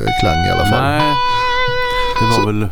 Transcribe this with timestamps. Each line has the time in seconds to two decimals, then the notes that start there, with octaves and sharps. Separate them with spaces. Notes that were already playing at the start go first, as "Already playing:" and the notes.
0.07 F#5
1.00 B4
2.16 B4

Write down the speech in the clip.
klang i alla fall. Nej, det var Så- väl...